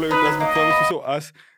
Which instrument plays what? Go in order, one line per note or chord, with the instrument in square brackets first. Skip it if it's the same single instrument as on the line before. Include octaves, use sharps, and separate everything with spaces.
[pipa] D#4 [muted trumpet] B4
[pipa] F#3
[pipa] A#3 [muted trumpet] D#5
[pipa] A#3
B3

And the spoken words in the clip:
проблемите. Аз буквално смисъл, аз